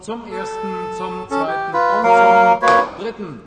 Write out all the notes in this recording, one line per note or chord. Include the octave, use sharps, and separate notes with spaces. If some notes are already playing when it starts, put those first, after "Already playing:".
A4
C#4 A4
G4
F4 B4
F#3 A#3 A#4 F5
A#3 F#4 B4 C#5